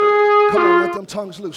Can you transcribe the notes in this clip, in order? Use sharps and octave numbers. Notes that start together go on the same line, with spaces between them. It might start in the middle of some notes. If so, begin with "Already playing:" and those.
Already playing: G#4
G#4
F4